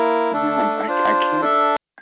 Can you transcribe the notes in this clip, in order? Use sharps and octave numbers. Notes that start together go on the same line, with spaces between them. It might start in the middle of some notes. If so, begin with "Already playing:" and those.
Already playing: A#3 E4 A#4
A3 D4 A4
D4 F4 C5
D4 A4 E5